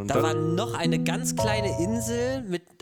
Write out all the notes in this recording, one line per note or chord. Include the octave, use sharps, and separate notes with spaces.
A2 F4 A#4 D#6
E3 B3
C2 F2 A#2 C#5 E5 A#5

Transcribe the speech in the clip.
Und Da dann war noch eine ganz kleine Insel mit